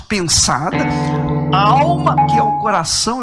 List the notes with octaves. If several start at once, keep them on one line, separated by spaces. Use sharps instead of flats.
E2 D3
G#5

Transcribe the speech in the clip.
pensada, alma, que é o coração,